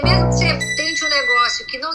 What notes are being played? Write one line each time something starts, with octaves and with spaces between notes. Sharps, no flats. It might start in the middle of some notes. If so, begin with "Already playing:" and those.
B1
B6